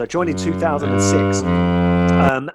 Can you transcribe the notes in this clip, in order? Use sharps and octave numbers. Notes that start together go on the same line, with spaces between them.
F#2
G2
F2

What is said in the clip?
I joined in 2006. Um,